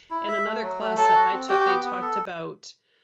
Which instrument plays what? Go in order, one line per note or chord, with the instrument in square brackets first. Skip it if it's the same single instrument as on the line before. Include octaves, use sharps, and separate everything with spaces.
[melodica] E4
E5
A3
F#3
A3
[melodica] F#3 [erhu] A4
[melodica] F#4
C4
[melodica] F#4 [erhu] G4
[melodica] B3
B3
A4